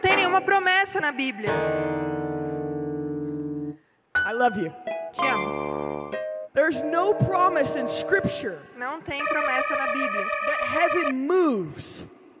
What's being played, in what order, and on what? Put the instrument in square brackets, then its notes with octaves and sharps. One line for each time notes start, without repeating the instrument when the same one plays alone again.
[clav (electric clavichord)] G#2 C3 E3 B3 D4 D#4
[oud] E2 D3 D#3
[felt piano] F#6
[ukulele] E5 G#5
[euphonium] D2 [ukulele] F5 [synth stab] C6 D6
[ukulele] C5 D#5
[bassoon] D#3 [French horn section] D5 [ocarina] E5
[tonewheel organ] D5 D#5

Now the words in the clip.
tem nenhuma promessa na Bíblia. I love you. Te amo. There's no promise in Scripture Não tem promessa na Bíblia that heaven moves